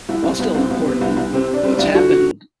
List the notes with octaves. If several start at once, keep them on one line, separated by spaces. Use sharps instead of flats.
C2 E4
C2 C4
C2 B3
C2 C4
C2 B3
C4
C3 B3
C2
C2
C3 C4
C3
D4
G3 C4
C2 D4
D3 F#4
F#4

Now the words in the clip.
while still important, what's happened